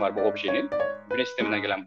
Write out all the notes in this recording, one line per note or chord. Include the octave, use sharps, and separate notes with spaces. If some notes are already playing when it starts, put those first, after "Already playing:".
Already playing: G#2
D5
C#5
D5
C#5
B4
G#2 G#3